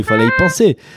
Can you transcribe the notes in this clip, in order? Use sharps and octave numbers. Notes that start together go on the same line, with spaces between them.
A4
A#4
C5